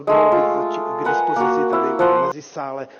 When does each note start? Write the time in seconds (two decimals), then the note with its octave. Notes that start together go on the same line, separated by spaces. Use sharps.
0.07 G#3 A3
0.32 F4
1.04 A#4 B4 F#5 G#5
1.36 A#3 F#4
1.73 E4
1.99 F3 F#5 C6